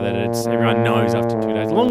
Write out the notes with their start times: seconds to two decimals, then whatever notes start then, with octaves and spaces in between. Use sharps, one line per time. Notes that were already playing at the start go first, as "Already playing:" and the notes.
Already playing: A#2
0.43 A#2
1.35 A2